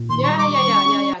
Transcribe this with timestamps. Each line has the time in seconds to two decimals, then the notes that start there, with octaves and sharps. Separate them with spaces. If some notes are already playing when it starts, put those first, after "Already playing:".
Already playing: A#2
0.09 D#3 C6
0.24 C#6
0.28 G3
0.38 D6
0.48 D#3
0.54 C#6
0.67 C#4
0.86 C#4